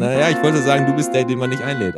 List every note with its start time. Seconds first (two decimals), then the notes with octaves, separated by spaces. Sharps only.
0.15 A#3 C4 F4 F#4 A5
1.44 B4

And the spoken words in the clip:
Na, ja, ich wollte sagen, du bist der, den man nicht einlädt.